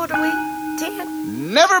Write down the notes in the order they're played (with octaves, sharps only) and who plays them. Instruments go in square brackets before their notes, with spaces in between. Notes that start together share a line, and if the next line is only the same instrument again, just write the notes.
[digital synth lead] D#4 [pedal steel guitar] G#5 F#6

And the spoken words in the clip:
old are we? Ten? Never